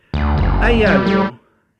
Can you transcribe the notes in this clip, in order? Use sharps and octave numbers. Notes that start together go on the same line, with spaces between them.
D2
F#1
G3
G3